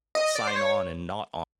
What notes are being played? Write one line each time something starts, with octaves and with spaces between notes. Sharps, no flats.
D#5
D5
C5
C#5